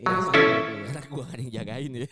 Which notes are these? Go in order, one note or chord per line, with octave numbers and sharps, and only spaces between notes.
F#3
C#4 E4 A4